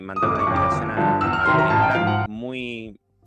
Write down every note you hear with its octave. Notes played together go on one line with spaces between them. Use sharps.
D#6
F#1 D6
D6
C#6
F2 C#3
D6
G1
G2 D3 F3
E2 E6
F6
C3 D#3 F#3 C6
A#5
A1 A5
G5
G#2 F3 F5
F#5